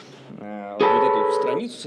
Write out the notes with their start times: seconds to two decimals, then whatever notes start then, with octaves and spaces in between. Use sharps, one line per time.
0.81 G#4 A4 B4 C#5 A5